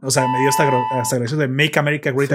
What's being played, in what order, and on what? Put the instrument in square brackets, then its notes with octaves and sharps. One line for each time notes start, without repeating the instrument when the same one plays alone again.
[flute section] A5 B5